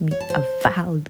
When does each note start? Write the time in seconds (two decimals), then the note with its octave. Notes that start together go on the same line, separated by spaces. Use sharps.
0.11 C#5
0.20 A5
0.30 C5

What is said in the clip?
me a val